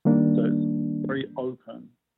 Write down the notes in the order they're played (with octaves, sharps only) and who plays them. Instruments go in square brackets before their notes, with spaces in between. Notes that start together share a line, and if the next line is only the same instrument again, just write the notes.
[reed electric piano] D#3 G3 A#3 D4